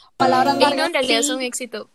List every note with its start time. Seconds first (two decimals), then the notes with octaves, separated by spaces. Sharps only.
0.20 B2 F4
0.46 C#4